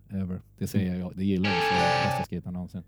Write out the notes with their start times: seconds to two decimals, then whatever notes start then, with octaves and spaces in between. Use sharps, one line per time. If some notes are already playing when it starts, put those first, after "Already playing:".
1.45 C#4 G4 A4 G#5
1.74 C3 D4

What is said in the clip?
ever. Det säger jag, det gillar jag att säga. Bästa skataren någonsin.